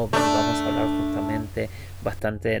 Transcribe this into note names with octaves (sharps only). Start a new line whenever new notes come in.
A3 D4